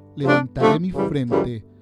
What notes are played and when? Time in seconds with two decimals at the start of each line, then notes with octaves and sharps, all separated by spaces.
0.24 C3 F3 A3 D4
0.59 C3 F3 A3 D4
0.94 F#2 C#3 E3 G3
1.29 F#2 C#3 E3 G3